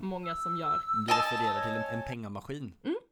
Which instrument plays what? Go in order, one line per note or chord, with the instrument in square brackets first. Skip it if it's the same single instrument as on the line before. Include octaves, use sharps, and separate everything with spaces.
[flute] E6
[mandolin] D#5 G#5 A5
[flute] C#5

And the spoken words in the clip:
många som gör. Du refererar till en, en pengamaskin Mm.